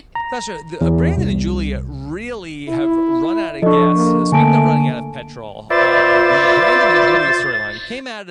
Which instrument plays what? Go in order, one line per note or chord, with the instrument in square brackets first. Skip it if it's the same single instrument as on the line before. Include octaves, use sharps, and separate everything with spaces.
[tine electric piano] A#5
E2
C2
[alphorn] E4
[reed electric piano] F3 D4 [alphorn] A4 [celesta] D#5 C#6
[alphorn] A#3
[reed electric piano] D3 A#3 [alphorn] A3 [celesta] G#5 A5 D7
[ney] F4 [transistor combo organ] B4 D5 E5 [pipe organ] C5 [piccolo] A6